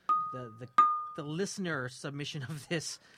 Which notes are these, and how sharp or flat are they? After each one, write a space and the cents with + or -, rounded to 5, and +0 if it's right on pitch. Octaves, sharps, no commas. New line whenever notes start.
D#6 -5
D#6 -35